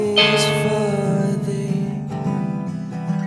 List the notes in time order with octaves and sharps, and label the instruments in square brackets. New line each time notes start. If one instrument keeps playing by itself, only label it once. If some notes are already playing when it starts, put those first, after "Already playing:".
[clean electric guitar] D2 B2 G#4 A4 D#5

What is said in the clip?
for thee.